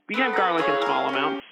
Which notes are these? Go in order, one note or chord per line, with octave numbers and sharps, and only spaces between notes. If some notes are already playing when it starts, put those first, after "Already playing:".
B3 C4 A4 B4
B4 A#5
E4 G#4 C#5 F5
A#4 F5
C#4 G4